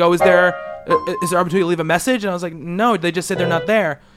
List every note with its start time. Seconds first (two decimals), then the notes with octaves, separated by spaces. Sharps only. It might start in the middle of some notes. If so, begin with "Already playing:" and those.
0.20 C#5 D#5 F5 G5 C7
0.90 C6
3.36 C2 B4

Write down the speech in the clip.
"Oh, is there uh, there opportunity to leave a message?" And I was like, "No, they just said they're not there."